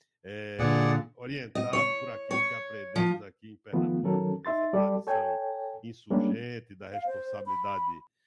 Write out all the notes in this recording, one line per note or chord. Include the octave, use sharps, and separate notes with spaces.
A#2 D3 G#4 D5 F#5
D#5
C#5
C#5
F3
D#3 F3 A3 B3 F4
D#3 F#3 C#4 A4 A#4
D#4 E5 C6 A6
G3 G4 A4 D5
A4 C#5 G5 G#5
G3 G#3 A#3 C#4 D4
F5
C5
B5